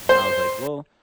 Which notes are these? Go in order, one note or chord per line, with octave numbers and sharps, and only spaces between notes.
C5